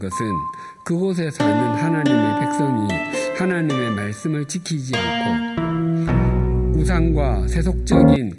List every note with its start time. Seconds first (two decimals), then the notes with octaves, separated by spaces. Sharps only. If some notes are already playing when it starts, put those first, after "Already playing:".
0.11 C6
1.40 D4
2.06 D4
2.89 E5
3.13 C5
3.70 D5
4.93 A#3
5.57 E3
6.07 A#1 B2 F#3
7.91 D#2 C#4 C5